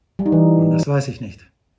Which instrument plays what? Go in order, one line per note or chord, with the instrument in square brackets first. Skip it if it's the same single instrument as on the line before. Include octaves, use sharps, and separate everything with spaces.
[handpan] G3
D#4
E3